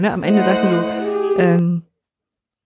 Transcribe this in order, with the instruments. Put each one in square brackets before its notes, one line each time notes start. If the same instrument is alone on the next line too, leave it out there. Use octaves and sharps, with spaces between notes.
[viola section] A3 E4 C5 D#5 F#5
G4 G#4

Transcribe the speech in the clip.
Ne? Am Ende sagst du so, ähm,